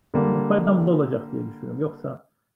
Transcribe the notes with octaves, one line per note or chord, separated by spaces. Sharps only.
D3 G3 A#3